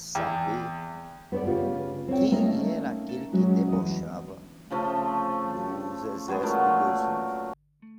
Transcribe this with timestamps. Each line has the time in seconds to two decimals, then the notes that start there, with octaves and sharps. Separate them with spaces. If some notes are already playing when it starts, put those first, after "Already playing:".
0.15 E2 G5
1.32 B3 C5 D5
1.45 C#3 F4 G4
2.08 C4 F4 C#5 G5
2.31 A3 A#3 C#4 D#4 D#5 E5
3.33 F#3 G#3 C#4 F#4
3.68 E2 D#5
4.70 C#3 F3 A3
6.28 F#3 G#3 B3
6.43 A#2 A3 A#4